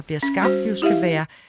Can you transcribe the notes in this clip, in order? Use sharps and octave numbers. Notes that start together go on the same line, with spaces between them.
C#4
G3 F#4 C5
E4 G4 E5 F5